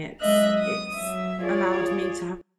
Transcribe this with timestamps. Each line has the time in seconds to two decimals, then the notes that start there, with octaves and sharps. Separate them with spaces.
0.21 F#3 G#3 D#5 E5 F#6
0.59 D#6
0.95 F#3 E5
1.41 F4 G#4 C#5 D5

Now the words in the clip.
It's it's allowed me to have